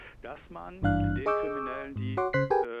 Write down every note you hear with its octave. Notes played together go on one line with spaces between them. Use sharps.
G#1 G2 E3 D4 F5 F#6
G#4 D#5 C#6 D6 E6 G6
G#2
F#4 C#5 F#5 C6 D6
C#3 C5 F#6 B6 C7
G4 G#4 A#4 B4 G5 G#5